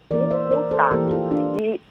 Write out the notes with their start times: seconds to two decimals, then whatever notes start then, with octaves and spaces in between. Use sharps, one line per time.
0.11 E3 A#3 A#4 D5
0.31 C5 E5
0.51 A#4 D5
0.71 A4 C5
0.91 E3 A#3 G4 A#4
1.08 G4
1.11 F4 A4
1.31 D4 F4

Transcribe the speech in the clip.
o contato. E